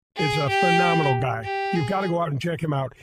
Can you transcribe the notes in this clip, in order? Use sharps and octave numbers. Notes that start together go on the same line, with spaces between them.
G#4
G4
G4
G#4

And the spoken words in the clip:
is a phenomenal guy. You've got to go out and check him out.